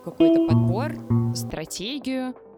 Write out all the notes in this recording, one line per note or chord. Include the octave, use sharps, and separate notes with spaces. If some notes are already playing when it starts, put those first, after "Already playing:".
E4
A#2
A#2